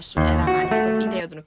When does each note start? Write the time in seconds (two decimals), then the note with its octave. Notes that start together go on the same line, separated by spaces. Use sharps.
0.17 D#2
0.47 F#4
0.71 A3